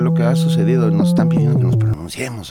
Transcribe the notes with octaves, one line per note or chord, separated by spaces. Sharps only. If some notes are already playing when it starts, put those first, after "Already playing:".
Already playing: E3
F3
E3
D3
B2
A2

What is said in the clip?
lo que ha sucedido. Nos están pidiendo que nos pronunciemos